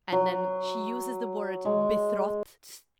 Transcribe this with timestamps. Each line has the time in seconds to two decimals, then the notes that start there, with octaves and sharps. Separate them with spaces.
0.12 F#3
1.65 G#3